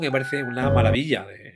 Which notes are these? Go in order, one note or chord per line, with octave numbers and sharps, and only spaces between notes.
G5 F#6 G#6
G1 B3 C#5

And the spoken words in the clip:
que me parece una maravilla.